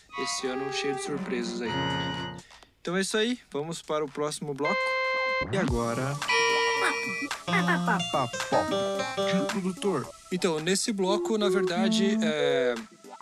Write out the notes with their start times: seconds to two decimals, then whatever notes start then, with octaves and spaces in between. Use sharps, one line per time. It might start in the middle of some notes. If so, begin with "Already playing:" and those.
0.11 F5 B5 C#6 D#6
0.40 G4 G#4
1.09 G#2 F#3 G3
1.63 F2 A#2 C#3 F3 A#5 F#6
4.65 C5
6.29 A#4 B5 B6 D7 D#7
7.48 F3
8.00 F5
8.33 C5
8.53 D#4
8.71 G3
8.99 C4
9.17 G3
11.07 F4
11.41 F#4
11.76 A3
12.38 B4